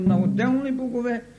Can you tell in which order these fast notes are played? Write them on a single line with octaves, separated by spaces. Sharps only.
G3 C3 G#3